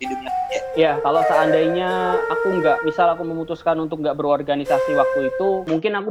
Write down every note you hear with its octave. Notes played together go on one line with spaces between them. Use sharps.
G5
F#5
C5
A#4
A4
A#4
F#5
D#5
D5
C5
A#4
A4
A#4
C5